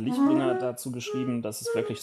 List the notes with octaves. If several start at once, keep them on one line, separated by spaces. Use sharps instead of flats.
B3
C#4
D#4
F4
F#4
G#4
A#4
G#4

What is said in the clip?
Lichtbringer dazu geschrieben, dass es wirklich